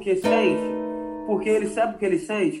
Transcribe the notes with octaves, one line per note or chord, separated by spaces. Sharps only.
A3 D#4 A#4 B4 D5 E5